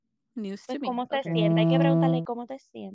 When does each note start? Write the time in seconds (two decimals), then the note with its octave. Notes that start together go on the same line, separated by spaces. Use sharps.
1.26 E3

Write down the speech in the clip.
News Pues. ¿cómo te Ok. sientes? Hay que preguntarle cómo te sientes.